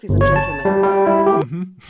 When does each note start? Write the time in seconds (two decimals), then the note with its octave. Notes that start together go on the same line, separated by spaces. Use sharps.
0.09 G1
0.21 C#5
0.36 A5
0.65 G3
0.83 G3
1.07 E4
1.26 G4